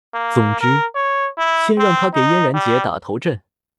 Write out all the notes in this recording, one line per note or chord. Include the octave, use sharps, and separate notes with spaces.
A#3
A#4
C#5
E4
C4
D#4
G3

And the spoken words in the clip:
总之，先让他给嫣然姐打头阵，